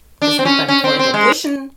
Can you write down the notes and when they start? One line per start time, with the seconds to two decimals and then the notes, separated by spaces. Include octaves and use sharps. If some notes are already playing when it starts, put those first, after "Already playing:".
0.22 D4
0.39 C4
0.45 C#4
0.68 C#4
0.84 C4
0.99 C4
1.14 G#3